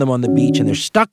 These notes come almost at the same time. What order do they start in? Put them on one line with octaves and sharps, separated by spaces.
F#4 C#4 D#3 D4